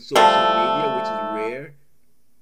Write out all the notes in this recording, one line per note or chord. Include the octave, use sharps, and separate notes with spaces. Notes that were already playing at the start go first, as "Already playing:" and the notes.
F3 G3 A3